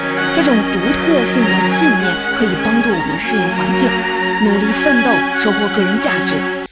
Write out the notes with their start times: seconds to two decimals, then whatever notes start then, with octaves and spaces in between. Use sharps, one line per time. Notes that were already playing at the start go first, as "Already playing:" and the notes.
Already playing: D#3 F#3 C#4
0.16 F#5
0.46 D#5
0.77 D#3 F#3 C#4
1.39 A#5
1.68 G#5
1.99 D#3 G#3 C#4 F#5
2.60 G#5
2.91 A#5
3.21 F#3 A#3 C#4 G#5
3.52 A#5
4.43 F#3 C#4
4.74 G#5
5.36 F#5
5.65 F#3 C#4
5.97 C#5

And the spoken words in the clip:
这种独特性的信念可以帮助我们适应环境，努力奋斗，收获个人价值，